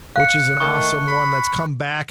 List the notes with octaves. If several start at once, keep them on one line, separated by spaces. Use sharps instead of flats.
F5 F#6 C#7
D#3 A3 C#6
B5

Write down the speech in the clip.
Which is an awesome one that's come back.